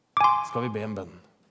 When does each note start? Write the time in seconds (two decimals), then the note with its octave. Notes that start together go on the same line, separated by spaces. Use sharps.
0.17 D6
0.21 G#5
0.24 C6